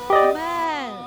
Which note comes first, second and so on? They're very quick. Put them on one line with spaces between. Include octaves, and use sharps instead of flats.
G4 D#5 D5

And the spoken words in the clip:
阿门。